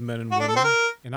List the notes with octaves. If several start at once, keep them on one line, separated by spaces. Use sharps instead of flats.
F#4
D4
A4
C4
A#4